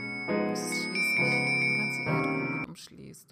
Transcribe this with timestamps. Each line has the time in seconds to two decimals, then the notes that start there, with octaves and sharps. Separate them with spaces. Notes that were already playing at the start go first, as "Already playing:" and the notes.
Already playing: B2 G#3 C#4 C#7
0.28 F3 G#3 B3 D#4
0.72 C#7
0.95 D7
1.17 C#3 F3 G#3 B3 C#7
1.32 C#7
1.47 D7
1.62 C#7
2.06 C3 D#3 G3 A#3 C#4